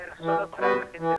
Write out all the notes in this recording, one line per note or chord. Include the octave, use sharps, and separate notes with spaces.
E3
G3 B3 F#4 B4
E3